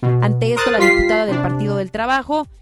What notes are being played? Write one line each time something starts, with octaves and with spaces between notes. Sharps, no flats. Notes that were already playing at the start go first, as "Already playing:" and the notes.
B2
A#4 C5 D#6 F#6 A6
G3 F4 B6 C7
C3 D4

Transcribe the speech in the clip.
Ante esto, la diputada del Partido del Trabajo,